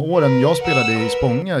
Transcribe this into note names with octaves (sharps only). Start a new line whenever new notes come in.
A#4 B4
F#5 E6
A#4 B4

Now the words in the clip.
åren jag spelade i Spånga